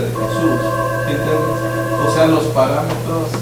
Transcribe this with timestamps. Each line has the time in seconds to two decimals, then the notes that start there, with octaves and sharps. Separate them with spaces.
0.15 E4 C5 C#5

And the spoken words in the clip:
de Jesús. ¿Sí entiendes? O sea, los parámetros